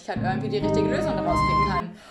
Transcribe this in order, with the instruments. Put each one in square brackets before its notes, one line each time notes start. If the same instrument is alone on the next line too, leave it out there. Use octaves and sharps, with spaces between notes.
[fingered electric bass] A#2 A3 [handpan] D3 C4
[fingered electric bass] G#1 D3 [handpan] D#3 G3 G#3 [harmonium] D#4
[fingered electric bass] C2 A#2 D3 [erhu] C6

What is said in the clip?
ich halt irgendwie die richtige Lösung daraus kriegen kann.